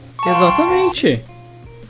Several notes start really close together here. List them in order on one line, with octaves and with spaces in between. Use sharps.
C#6 A5 F5 G5 C6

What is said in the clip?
Exatamente.